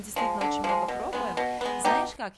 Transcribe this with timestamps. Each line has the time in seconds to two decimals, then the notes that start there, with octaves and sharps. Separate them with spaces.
0.16 F3 G#3
0.41 D3
0.64 F3 G#3
0.88 B2
1.13 G#3 B3
1.37 B2
1.61 G#3 B3
1.85 B2 D#4 G4